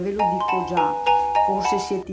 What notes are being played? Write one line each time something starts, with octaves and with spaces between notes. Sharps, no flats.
D#5 G#5 A#5
C6
F#5 A5 B5
B4 G#5 A#5
B4 G#5 A#5
D#5 G#5 A#5
F#5 A5 B5